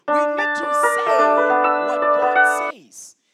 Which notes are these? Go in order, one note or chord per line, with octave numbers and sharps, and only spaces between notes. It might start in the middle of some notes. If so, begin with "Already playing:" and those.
D4
A5
D5
A#4
A3
D4
B4
B3
E6
D5
B3
F#5